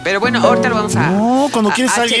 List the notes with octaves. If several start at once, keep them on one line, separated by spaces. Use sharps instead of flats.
A#2
F#3 A3 C#5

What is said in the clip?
Pero bueno, ahorita lo vamos a. No, cuando a- quieres a a alguien.